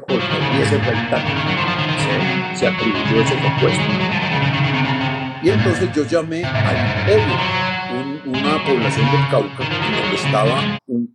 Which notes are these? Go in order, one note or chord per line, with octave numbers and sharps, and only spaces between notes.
F#3
F3
D#3
C#3
A#2
G#2
A#2
A#2
D#3
C#3
D#3
F#3
F3
F3
D#3
D#3
C#3
C3
F#3
F#3
F#3
G#3
C#3
C#3
D#3
C#3
D#3
F#3
G#3
F#3
F#3
F3
D#3
C#3
C#3
D#3
C#3
C3
C#3
C3
G#2
A#2
C3
G#2
F#2
G#2
G#2
F#2
G#2
C3
F3
F#3
G#3
F#3
D#3
C#3
C#3
D#3
F3
F#3
G#3
F#3
C#3
F3
G#3